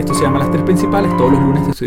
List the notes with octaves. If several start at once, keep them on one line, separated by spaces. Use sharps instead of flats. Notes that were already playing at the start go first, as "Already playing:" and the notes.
Already playing: G2 D3 F3
C#6
G2 C6
C#6
F3
G2
C6
F3 C6
B5
A#5
C#2 B5